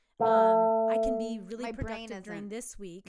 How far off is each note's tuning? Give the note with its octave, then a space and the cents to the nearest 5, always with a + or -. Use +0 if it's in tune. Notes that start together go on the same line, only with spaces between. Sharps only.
A3 +25